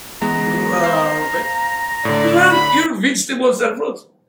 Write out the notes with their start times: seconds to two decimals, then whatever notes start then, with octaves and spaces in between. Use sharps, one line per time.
0.21 E3 G#3 B3 A#5
0.84 C5 F5
2.05 A2 D3 D5
2.51 B5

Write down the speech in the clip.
Grabe. Plant your vegetables and fruits.